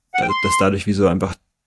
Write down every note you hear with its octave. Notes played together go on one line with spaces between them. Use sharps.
F#5
G5
C6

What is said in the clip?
dass dadurch wie so einfach